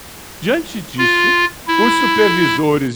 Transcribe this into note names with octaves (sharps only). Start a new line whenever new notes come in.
F4
E4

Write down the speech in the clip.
Diante disso, os supervisores